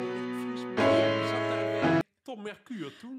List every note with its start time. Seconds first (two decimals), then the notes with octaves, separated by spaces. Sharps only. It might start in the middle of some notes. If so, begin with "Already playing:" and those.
Already playing: B2 F#3 B3
0.77 A2 G#3 C#4 E4
1.82 C#3 E3 B3 E4